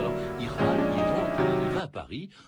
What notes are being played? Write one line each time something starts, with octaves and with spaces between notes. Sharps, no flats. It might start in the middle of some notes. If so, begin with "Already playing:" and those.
Already playing: G2 D3 F#3 A#3 E4
A#2 F3 G#3 C#4
D4
D#4
E4
C3 D#3 F#3